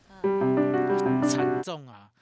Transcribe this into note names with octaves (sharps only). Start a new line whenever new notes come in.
G3
C3
D4
F#4
G3
C3
D4
F#4